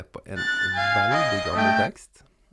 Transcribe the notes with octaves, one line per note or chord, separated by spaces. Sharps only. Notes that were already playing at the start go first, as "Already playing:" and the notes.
F#6 A6
F5 G#5
D#5
A3 G5